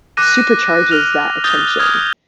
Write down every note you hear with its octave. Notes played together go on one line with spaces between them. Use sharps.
D6 F#6 A#6 D#7
F6 F7
D#6 G6 A6 G7
D#6 F6 G#6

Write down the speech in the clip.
supercharges that attention